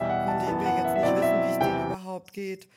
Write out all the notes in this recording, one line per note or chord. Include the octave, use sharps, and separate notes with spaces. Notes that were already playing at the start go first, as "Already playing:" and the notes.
Already playing: E2 B2 G3 E5
F#5
A5
F#2 E3 B3 A5
F#5
E5
E5
B2 F#3 C4 E4 D5
E5
E2 C3 E3 G5